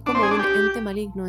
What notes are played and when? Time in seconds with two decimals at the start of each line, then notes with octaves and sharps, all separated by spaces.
0.06 D4
0.15 C4
0.23 G#4
0.31 D4
0.39 G4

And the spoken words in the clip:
como un ente maligno